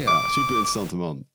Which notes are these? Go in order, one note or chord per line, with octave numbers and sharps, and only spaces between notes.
D6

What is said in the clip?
Ja, Ja, ja. super interessante man.